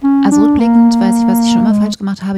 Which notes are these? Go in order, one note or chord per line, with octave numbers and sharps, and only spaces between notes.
C#4
D4
A#3
G#3